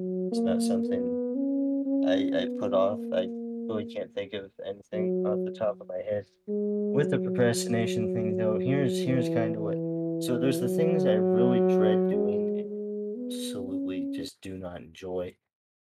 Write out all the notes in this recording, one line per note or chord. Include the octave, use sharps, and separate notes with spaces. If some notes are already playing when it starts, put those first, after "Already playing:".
Already playing: F#3
A#3
B3
C#4
C#4
B3
A#3
F#3
G#3
F#3
F#3
E3
E3
F#3
G#3
G#3
B3
C#4